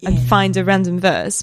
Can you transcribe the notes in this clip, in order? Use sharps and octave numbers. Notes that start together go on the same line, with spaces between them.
B2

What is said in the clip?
and find a random verse.